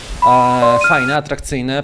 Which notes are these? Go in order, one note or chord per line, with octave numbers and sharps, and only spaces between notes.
B5
D5 C6
F6 D#7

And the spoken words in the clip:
e, fajne, atrakcyjne.